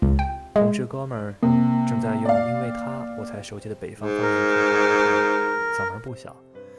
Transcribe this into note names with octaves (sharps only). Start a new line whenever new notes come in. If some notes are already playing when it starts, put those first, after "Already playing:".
C#2
G5
G#3
C3 A#3
D5 F5
G#2
A#4